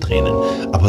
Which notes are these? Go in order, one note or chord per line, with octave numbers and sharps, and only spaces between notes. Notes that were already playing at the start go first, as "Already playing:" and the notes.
C3 F#3 A#3 C#4 A#4 C#5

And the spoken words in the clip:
trennen. Aber